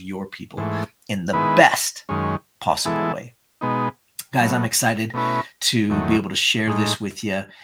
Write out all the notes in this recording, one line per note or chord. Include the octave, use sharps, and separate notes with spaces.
G#2 E3 A3
D#3 G#3 B3 E4 B4
F#2 D#3 G#3 C#4
E3 G#3 B3 E4 A4
B2 G#3 B3 D#4
B2 F#3 A3
B2 A3 C#4 E4 B4
E2 D#3 F#3 A3
A2 G#3 D#4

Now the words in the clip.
your people in the best possible way. Guys, I'm excited to be able to share this with you,